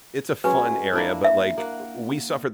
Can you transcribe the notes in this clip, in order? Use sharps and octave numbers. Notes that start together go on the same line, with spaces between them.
F#3 G#3 C#4 B4
A#3 D4 E4
E5
A#3 F#5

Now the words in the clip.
it's a fun area, but like we suffered